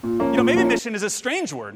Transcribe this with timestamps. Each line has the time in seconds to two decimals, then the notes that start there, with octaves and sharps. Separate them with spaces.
0.03 A#2
0.20 F3 A#3 C#4
0.37 A#2
0.54 F3 A#3 C#4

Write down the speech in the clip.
you know, maybe mission is a strange word.